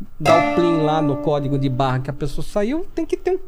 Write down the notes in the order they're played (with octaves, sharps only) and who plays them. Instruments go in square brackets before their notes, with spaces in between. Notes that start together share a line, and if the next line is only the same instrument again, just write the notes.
[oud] D4 E5 F5